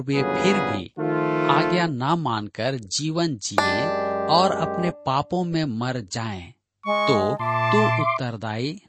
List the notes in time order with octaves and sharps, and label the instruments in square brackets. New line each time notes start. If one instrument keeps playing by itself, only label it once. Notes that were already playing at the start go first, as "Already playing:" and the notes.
[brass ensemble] G1 D2 C#3 F#3 G#4 B4
D#3 F3 A3 F4
[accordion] F#2 G#3 G4 [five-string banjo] D4
[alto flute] G#3 [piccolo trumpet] C#6
[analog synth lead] A#2 [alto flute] E5 [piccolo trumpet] A5 [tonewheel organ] C6 D6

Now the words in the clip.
वे फिर भी आज्ञा न मानकर जीवन जिए और अपने पापों में मर जाएँ, तो तू उत्तरदायी